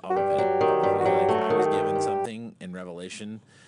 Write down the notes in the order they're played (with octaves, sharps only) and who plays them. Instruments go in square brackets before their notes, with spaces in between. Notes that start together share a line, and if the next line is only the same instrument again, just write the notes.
[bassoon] F#4
[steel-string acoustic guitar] G2 [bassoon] G4
[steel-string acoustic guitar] F#3
D#3
G2
[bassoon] F#4
[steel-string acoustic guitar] F#3 [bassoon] G4
[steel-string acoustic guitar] A3
[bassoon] F#4
[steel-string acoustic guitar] D#3
[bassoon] F#4
G4
[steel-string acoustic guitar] G2
G2